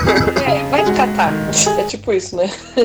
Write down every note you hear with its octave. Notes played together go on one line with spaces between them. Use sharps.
F2 G#4
C#3
G#4
G#2 F#4
D#3
G#4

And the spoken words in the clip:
É, vai te catar. É tipo isso, né?